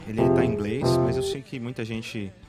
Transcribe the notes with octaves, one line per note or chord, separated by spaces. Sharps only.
F2 C3 F3 G#4
F2 C3 F3 G4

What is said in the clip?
Ele está em inglês, mas eu sei que muita gente